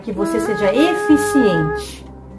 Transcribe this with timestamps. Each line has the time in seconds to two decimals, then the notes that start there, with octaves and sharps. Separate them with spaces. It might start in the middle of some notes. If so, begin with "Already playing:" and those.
0.16 E4
0.46 G#4
0.75 G#4